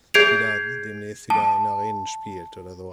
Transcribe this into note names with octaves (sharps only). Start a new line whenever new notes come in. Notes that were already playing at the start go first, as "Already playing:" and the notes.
G#4 G6 G#6 C7 D7 F7
A5